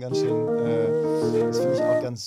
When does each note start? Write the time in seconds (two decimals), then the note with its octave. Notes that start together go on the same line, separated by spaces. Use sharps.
0.11 D#3 G4
0.29 D#4 A4
0.47 A#3 A#4
0.66 D#3
0.85 D#3
1.04 D#4
1.22 A#2 A4
1.32 A4
1.41 A#3 A#4
1.53 A#4
1.59 F3 C5
1.78 D4 D#5